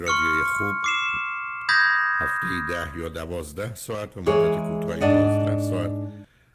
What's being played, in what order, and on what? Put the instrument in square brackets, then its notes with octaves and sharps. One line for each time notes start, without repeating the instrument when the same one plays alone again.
[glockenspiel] C6 C#6 F6 C#7
D6 C7 E7
B5 D#6 G6 G#6 A#6 B6
[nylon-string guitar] E3 G#3 G#4 A#4 C#5
G#2 D4 D5 D#5 F#5